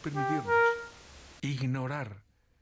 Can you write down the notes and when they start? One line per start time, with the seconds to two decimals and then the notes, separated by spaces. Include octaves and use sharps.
0.16 G4
0.47 A#4